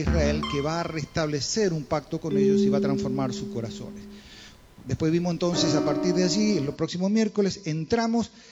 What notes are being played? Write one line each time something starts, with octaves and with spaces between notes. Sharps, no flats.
D2
C6
G#3 G4
F#3 D4 D#4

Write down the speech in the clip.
Israel que va a restablecer un pacto con ellos y va a transformar sus corazones. Después vimos entonces a partir de allí, en los próximos miércoles, entramos